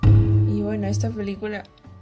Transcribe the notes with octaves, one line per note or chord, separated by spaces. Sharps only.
G#2 E4